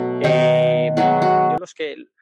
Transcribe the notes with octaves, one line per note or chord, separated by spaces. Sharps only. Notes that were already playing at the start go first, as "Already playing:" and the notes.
Already playing: B2 F#3 A3
D#3 D#4
D#3 F#3 G#3 B3 F#4
F#3 F#4